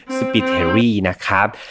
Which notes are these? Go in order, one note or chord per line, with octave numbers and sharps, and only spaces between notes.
C4
C4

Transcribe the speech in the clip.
สปิเทอรีนะครับ